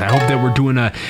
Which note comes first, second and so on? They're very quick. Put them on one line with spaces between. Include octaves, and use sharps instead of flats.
C#5 F4 F#4 A4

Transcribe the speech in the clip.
I hope that we're doing a,